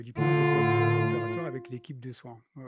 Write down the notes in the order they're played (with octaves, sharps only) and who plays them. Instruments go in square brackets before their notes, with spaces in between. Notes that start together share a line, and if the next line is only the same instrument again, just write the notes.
[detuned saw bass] A2 [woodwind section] D3 [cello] F4